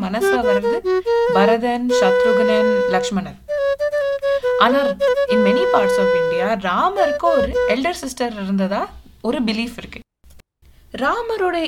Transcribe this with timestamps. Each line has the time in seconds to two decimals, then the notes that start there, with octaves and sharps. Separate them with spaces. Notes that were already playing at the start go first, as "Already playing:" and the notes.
0.20 G4
0.42 B4
0.63 A#4
0.84 F#4
1.06 A#4
1.27 B4
1.33 A#4
1.89 B4
3.49 D5
3.58 C#5
3.80 D5
3.92 D5
4.01 C#5
4.22 C#5
4.43 B4
4.66 B4
4.71 C#5
5.00 C#5
5.08 B4
5.15 C#5
5.28 B4
6.97 D5
7.25 C#5
7.54 B4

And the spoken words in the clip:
மனசில் வர்றது பரதன் சத்ருகுணன் லக்ஷ்மணன். ஆனால் in many parts of India ராமருக்கு ஒரு எல்டர் சிஸ்டர் இருந்ததா ஒரு பிலீஃப் இருக்கு. ராமரோட